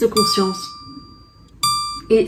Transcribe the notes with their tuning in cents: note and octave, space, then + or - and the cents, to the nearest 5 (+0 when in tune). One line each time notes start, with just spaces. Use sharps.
D6 +15
D6 +10